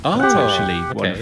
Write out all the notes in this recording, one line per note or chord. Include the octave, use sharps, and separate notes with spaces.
G4 F#5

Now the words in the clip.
That's Oh, actually one okay.